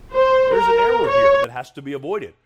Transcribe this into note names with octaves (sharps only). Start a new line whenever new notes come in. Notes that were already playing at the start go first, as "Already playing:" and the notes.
C5
A#4
C#5